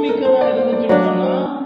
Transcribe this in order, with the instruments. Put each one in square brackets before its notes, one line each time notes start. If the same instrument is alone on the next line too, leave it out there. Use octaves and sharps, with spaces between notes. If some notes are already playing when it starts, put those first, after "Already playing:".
Already playing: [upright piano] A4
A#4
C5
D5
C5
D5
[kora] F#3 A#3 D4 [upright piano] D5
[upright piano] D#5
C5